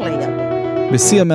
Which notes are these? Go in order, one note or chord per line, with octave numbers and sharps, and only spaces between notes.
B2 A#3 E4
F#4
E4
E4
F#4
E4
F#4
G4
B2 F#3 A#3 F#4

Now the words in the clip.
לידו. בשיא ימי